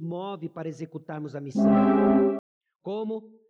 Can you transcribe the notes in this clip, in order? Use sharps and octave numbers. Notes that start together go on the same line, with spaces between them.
G#3 C4 C#4 G4 E5